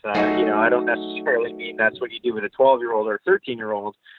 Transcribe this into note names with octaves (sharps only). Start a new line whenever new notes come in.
F#3 A3 D#4 F#4 G#4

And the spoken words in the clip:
Uh, you know, I don't necessarily mean that's what you do with a 12 year old or 13 year old.